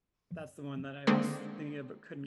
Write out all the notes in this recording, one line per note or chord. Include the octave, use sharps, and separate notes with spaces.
D3 D#3 G#3 A#3 C4